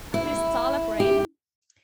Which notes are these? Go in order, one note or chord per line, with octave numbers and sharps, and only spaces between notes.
E4
G4